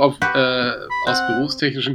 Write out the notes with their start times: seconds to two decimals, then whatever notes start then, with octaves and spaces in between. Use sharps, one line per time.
0.22 F#4 G4 B4
0.90 B5
1.07 C4 F#5